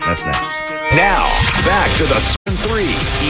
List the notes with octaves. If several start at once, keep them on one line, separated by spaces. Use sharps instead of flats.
D#4 A#4
F#4
D#4
A#4
A#4
C#5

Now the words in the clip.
That's next. Now, back to the 3